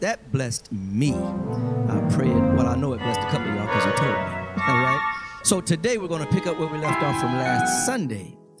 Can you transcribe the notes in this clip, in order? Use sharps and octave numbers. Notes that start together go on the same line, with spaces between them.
E2 F3 G3 C4
A#2 C#3 A3 B3
G#2 D#3 E3 F#3 G3 A#3
F#1 F2 D#3 G#3 A#3 C4
G#2 B3 D4 A5 B5
F#3 F4 F5
C#4 D#4 A#4 B4 C#5 D5
F#2 E5
A5 C#6 D6 F6 A6 A#6
D#4 G#4
E4 G5 G#5 C6
B1 F#5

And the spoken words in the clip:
That blessed me. I prayed. Well, I know it blessed a couple of y'all because you told me. All right. So today we're going to pick up where we left off from last Sunday.